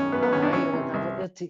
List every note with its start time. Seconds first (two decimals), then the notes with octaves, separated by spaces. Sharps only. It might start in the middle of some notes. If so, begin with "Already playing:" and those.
Already playing: F#2 D#3 C#4
0.12 F#2 B3
0.23 B3
0.33 D#3 C#4
0.43 D4
0.53 E3 C#4
0.73 C3
0.94 C2